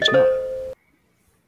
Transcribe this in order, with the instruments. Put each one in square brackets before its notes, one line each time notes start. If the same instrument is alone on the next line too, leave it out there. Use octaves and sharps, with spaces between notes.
[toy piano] D#5
A4
C5